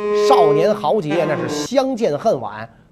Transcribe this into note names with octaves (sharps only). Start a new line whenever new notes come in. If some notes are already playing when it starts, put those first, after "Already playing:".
Already playing: G#3
G3
F3
D#3
D3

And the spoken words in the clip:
少年豪杰那是相见恨晚，